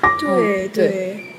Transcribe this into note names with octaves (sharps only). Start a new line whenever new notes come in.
D6 A#6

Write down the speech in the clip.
对对。